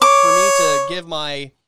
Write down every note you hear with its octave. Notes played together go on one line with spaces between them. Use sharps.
C#5 D6